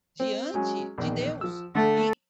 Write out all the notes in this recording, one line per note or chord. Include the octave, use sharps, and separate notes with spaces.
C4
F#3 G#3 C#4
A#1 E2 D#3
F3 E6
D3 A3 A4